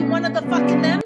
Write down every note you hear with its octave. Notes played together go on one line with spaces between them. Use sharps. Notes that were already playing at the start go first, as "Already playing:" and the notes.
Already playing: B2 A3 C#4
C#3 F#3 B3 D4